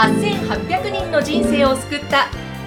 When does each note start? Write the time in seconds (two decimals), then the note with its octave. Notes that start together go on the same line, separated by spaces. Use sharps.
0.03 E3 G3 A3 C4 A4
0.39 F2 A4
0.77 C#5
0.92 E5 G#5
1.12 A#4
1.33 A3 A#3 C4 G4 G#4 D5